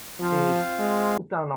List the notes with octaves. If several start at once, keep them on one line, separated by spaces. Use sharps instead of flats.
F3 C4 F4 C5 F5
G#3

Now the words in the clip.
és utána